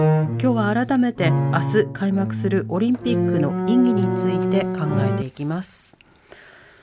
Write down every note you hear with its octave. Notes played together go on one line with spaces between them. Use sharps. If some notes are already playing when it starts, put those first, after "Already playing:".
Already playing: D#3
A#2
A#2 C#3
A2
A2 F3
F#3
A#2
A2 G3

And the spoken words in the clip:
今日は改めて明日開幕するオリンピックの意義について考えていきます。